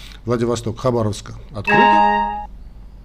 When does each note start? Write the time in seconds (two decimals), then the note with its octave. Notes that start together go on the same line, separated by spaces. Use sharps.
1.67 G#3 G#5 A#5 G#6 E7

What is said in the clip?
Владивосток, Хабаровска открыта.